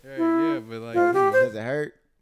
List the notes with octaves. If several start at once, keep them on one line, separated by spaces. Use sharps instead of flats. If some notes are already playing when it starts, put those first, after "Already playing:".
E4
F4
G4
C5